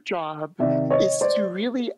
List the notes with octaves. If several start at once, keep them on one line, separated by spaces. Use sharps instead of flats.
C3 D#3 D5 E5
C#5 D#5
C5 D5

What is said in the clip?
job is to really